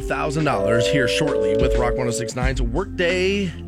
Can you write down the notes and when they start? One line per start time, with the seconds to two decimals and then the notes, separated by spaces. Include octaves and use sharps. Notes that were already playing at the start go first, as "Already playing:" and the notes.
Already playing: G4
0.46 E5
0.53 B4 D5
1.24 A4 C#5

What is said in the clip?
$1,000 here shortly with Rock 1069's Workday